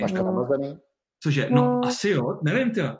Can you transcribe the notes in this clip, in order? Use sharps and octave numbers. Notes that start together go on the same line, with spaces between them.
E3
F#3
B3